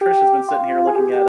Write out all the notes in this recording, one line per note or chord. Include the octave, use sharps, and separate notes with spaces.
G4
F4
G#4
G4